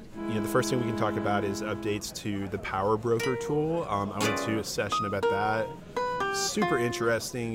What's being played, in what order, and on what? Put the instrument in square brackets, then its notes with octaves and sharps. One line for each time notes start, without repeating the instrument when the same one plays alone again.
[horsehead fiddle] G#3 E4
[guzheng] A#4 B5
C#4 F4 G#4 B4 D5
[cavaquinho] D#6
A#4
B4
G4
F4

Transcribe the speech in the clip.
you know, the first thing we can talk about is updates to the PowerBroker tool. Um, I went to a session about that. Super interesting.